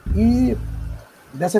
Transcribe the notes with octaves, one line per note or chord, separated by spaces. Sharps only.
A1 D#2